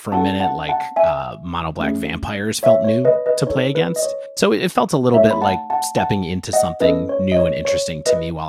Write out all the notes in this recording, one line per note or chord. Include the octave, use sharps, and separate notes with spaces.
C#4 F#4 A4 F#5 A5
F#5 A5
F#5 A5
E5 G#5
A3 C#4 G#4
C#5 E5
C#5
B4 D#5
B4 D#5
D#4 A4 C#5
B4
D#5
C#5
A3 D#4 A4 C#5 E5
B5
F#5 A5
F#5 A5
F#5 A5
D#5 F#5
C#4 E4 A4 B4 D#5
C#5
D#5
C#5
C#5
B4 D#5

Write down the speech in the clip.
for a minute, like uh, Mono Black Vampires, felt new to play against. So it, it felt a little bit like stepping into something new and interesting to me while